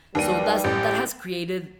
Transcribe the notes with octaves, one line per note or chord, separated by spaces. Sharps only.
D#2 G3 B4 D#7
A1 G4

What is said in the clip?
so that's that has created